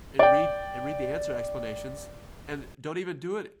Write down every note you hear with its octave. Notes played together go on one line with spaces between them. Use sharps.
D5 G5